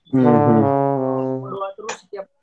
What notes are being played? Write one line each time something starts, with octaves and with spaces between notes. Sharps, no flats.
D3
C#3
C3